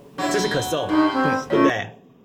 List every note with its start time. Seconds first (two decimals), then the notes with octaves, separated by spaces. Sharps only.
0.18 F#3 D4 E4
0.89 G2 D#4
1.13 C4
1.50 D#3 A3 C#4 F4 C#5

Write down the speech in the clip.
这是可颂，对对不对？